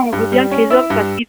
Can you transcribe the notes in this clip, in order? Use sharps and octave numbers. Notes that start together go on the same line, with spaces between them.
G2
G3
C#4
E4 E6
G2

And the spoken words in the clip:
on veut bien que les hommes fassent ce qu'ils